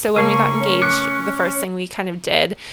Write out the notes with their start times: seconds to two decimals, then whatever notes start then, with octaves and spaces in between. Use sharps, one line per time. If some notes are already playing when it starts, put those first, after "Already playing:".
0.16 C#3 A3 A#3 C#6
0.61 C#4
0.82 D6 F#6 C#7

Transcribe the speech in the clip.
So when we got engaged, the first thing we kind of did